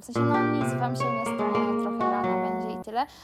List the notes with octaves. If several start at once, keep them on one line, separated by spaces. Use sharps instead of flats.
A#2
G4
C3
C#5
A#3
G#3
A#3
F#4
F#3